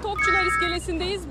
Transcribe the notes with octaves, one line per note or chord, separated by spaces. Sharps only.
D#6 E6 G#6 A#6 C#7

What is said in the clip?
Topçular İskelesi'ndeyiz.